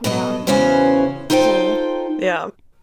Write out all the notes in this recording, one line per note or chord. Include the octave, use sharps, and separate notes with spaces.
B2 F#3 A4 D#5
E2 C#3 E3 C#4 F#4 C5
D#4 F4 A4 C5 E5 G5